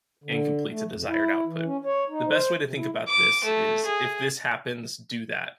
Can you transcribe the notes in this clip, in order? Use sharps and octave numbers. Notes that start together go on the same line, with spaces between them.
D3
A3
F2
E4
E3
C#4
C#5
D#4
C5
C3
E4
D6
A3
G#4